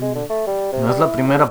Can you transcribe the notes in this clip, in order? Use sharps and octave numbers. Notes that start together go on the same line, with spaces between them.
G#3
D3
A3
G3
C3
G3
E4
C#3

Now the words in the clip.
muy no es la primera